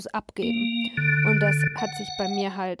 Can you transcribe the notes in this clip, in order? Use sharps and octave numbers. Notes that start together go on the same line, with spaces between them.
A#3
D3
F#5